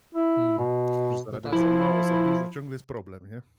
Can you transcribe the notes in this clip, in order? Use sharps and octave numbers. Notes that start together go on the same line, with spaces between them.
E4
B2
F3 E4